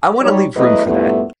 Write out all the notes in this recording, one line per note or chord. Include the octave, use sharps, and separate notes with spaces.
F#3 G3 D#4 C#5
E2 F#3 A3 E4 B4 D#5
G2 A#2 A3 B3 E4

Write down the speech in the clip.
I want to leave room for that.